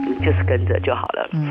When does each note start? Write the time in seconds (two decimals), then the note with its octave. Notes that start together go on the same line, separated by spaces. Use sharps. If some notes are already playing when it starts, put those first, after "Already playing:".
Already playing: C#4
0.20 F#2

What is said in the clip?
就是跟着就好了。